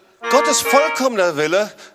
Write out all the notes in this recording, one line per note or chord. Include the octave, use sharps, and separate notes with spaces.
A#3 F4
C#4 A#4 D#5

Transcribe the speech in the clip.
Gottes vollkommener Wille,